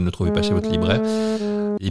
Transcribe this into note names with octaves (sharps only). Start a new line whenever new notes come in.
G#3
A3
G#3